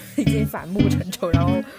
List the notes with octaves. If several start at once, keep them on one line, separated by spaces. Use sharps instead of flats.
E2 D3 A3 C#4
F#2 C#3 B3 D4
F#2 C#3 C#4
B3
A3 C#4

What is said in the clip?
已经反目成仇，然后